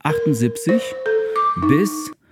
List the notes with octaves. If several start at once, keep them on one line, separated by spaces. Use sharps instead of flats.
A#4
C5
A4
D6
D#4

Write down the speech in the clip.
78, bis